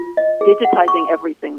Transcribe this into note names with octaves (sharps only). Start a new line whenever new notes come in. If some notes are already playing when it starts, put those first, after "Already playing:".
Already playing: F4
D#5
G#4
F#5
C#6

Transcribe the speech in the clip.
digitizing everything